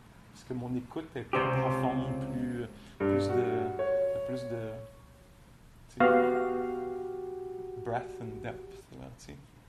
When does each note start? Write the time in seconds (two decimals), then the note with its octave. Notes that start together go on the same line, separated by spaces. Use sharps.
1.33 C#2 C3 C4 G4
3.00 G2
3.29 F#4
3.79 C#5
6.00 B3 F#4 G4 F5